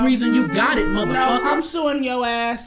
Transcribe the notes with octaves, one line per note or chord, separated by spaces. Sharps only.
D#4 A#4
C#4 A4
C5
D#4 A#4
F4 A4
F#4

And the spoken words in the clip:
the reason you got it, No, motherfucker. I'm suing your ass.